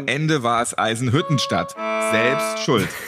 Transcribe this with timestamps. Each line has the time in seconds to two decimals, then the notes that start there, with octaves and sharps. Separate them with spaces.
1.20 C#5
1.77 A3 E4 D6